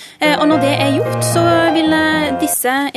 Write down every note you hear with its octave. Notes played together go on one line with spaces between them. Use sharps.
F3 C5
D#5
A#2 C5 F5
C5
A#2 D#5
D#5
A#2 C5
D#5
F2 D#5
C5 F5
D#3
D#5 G5
F2 D#5
C5
F2 D#5
C5 F5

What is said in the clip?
Og når det er gjort, så vil eh, disse